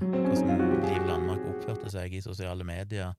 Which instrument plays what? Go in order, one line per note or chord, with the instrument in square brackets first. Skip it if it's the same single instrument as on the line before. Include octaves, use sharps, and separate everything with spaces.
[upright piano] F#3
C4
C#4
D#4
F4
F#4
G4
G#4
F#4
F#4